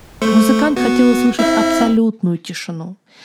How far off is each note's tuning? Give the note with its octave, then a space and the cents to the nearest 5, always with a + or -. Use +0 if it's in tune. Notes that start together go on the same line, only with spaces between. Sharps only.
A3 +0 C5 +0 C#6 +0
B3 +0 F#4 -5
C4 +0 E4 -25 E5 +30